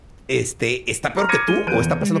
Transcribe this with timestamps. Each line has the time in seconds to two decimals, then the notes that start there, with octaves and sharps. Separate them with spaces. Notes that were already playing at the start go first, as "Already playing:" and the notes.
1.17 A#5 F6
1.29 D6 G#6 A#6 C#7 D#7
1.48 G#3 D#7 G7
1.67 F2 B3 F#6 G6 D7 D#7
1.81 E2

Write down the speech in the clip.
este, está peor que tú o está pasando